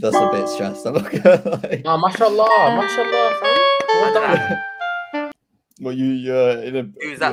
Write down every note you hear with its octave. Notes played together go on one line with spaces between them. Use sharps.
D#4 F#4 D5 G5 C#6 D6
A#5
A#3
G4
D5
C#5
A4
G5
F5
D4